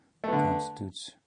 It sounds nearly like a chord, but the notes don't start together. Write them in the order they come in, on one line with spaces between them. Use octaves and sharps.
A3 B3 D3